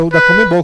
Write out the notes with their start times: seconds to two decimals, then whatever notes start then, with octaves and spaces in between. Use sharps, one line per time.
0.13 B4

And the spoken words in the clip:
o da Comembol,